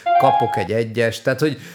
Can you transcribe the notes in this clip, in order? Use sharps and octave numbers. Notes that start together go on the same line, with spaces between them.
F5
G5
G#5